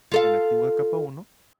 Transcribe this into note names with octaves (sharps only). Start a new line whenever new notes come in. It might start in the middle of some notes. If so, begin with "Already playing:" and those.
F4 A4 F5